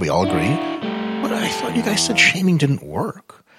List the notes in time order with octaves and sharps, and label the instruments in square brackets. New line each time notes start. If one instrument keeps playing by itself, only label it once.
[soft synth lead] D4 [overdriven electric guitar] E4 F#4
[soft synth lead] G3 [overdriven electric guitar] A3 G4
[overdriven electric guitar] G4 A4
E2
[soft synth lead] F5